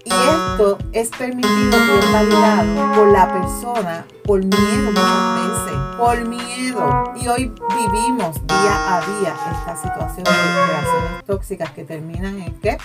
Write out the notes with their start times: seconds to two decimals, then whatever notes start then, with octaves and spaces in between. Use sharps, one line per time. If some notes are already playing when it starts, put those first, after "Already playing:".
0.11 F#3
1.43 G#3
1.72 A#3
1.87 C#4
2.02 G#3
2.31 G#3 D#4
2.76 C#4
4.52 G#3
4.96 F#3 A#3
6.73 B3
7.61 A#4
8.49 D#3
9.38 G#5
9.82 F#5
10.26 F3 D#5
10.55 C#5
10.85 B4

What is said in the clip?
Y esto es permitido y es validado por la persona por miedo muchas veces, por miedo. Y hoy vivimos día a día esta situación de relaciones tóxicas que terminan en?